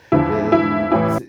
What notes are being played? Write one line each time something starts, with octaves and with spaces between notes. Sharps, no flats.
E2 D3 F3 E4
E4
A1 A2 E3 E4